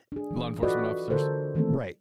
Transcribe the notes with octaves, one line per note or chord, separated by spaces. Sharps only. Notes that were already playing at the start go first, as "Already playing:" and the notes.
D4 G#4
E3
F4 F#4 A4 B4 D5 D#5
D3 A4 A#4 C5
D#3 E3 A3 A#3 C4 A4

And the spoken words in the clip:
law enforcement officers. Right.